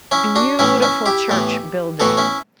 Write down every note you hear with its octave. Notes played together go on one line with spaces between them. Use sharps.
C#4 E4
D4 F#4
A2 E3 B3 C#4 E4
C#4 E4
E4 G4
A2 E3 B3
A2 E3 B3 F#4 A4
C#4 E4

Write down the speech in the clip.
beautiful church building.